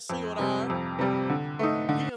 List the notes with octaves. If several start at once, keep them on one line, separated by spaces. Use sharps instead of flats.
F2
C3 G3
F2
C3 G3
D3
A3 D#4
D3